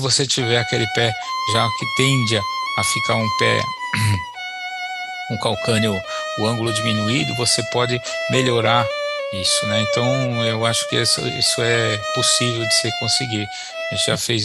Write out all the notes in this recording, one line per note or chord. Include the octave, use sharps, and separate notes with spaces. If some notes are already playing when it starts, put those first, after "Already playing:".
F#5
C6
C#6
C6
C#6
C6
B5
F#5
E5
D#5
D#5
F5
E5
E5
C5
C#5
D5
C#5
D5
D5
D5
D#5
F5
E5
D#5
D#5
E5
F5
F#5
E5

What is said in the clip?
você tiver aquele pé já que tende a ficar um pé um calcânio, o ângulo diminuído, você pode melhorar isso, né? Então, eu acho que isso, isso é possível de se conseguir. A gente já fez